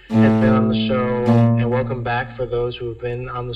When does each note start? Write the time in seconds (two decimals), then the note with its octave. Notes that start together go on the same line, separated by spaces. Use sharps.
0.12 A2
1.26 A#2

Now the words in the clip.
has been on the show, and welcome back for those who have been on the